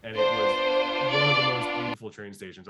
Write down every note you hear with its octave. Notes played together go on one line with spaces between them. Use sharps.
B3 D4 F4 C5
D5